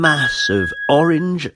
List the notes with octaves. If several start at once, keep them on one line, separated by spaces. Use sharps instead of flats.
G#6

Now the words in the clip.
mass of orange